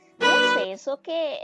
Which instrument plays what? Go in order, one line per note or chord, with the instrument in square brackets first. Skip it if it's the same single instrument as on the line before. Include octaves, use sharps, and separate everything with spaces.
[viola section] F#3 A#3 D4 B4